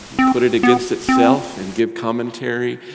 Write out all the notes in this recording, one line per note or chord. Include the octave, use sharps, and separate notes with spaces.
C4
B3
C4